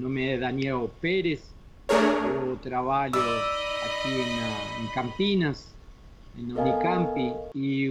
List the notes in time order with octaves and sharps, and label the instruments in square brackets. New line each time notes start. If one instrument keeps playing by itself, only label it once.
[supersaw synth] A3 D4 G#4 A#4 C#5
[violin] D#4 D#5 [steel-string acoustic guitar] D5 [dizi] B5 [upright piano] E6
[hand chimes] B3 A4 A#4 D#5 F5 G#5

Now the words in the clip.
nome é Daniel Pérez, eu trabalho aqui na, em Campinas, na Unicamp, e